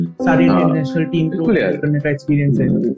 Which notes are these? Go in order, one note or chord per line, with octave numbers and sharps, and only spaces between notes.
C4